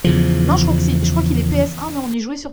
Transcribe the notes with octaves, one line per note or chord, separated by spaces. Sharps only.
E2 C#3 F3